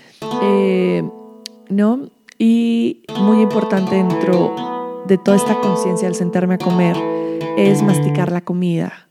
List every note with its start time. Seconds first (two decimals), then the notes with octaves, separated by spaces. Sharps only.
0.22 A3
0.31 B3
3.09 A3
3.15 B3
3.50 A3
3.77 A3
3.87 F#3
4.10 E3
4.33 F#3
4.57 B3
5.28 B3
5.38 A3
5.46 B3
5.63 A3
6.60 F#3
6.70 A3
6.94 E3
7.41 E3
7.65 D3
7.79 E3
7.89 D3